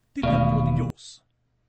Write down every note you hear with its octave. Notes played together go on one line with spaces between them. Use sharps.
E1 D#2 B2 A3 D5 F5